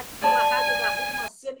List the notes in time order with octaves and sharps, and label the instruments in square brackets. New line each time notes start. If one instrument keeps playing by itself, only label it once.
[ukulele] D5 A5 [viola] G#5